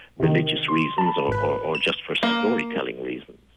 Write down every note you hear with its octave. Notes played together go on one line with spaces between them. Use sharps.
C3 D#3
C6
A5 B5
G#1 B4
E7
A#3